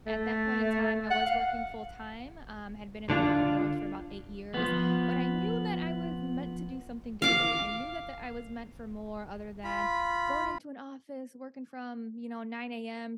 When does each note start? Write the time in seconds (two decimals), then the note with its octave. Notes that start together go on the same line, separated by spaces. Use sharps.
0.06 A3
1.11 F#5
1.26 F5
3.10 D3 D4 F4
4.54 F3 B3
7.22 F5 D6
9.64 F4 B5